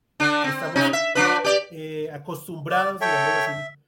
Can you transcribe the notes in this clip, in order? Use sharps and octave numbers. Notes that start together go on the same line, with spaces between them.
D3 D4
C4
C3 C#4 D#4
E5
F3 D4 B4
G4 D5
D5
A4 C#5 E5 G5
E5